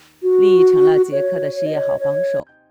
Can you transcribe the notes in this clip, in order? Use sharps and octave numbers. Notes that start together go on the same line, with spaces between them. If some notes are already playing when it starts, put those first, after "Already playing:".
F#4
C#5
C#5
D#5
C#5
C#5